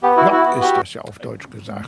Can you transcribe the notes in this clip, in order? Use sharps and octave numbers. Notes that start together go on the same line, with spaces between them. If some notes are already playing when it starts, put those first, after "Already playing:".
B3 G4
E4 F#4
E4 F#4
B3
F#4 G4